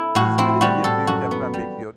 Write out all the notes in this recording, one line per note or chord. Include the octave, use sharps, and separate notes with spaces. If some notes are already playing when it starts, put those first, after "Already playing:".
Already playing: C4 E4 A4
A2 F#4
C4 E4
G3 F#4
A2 A4
F#2 F#4
B3
G3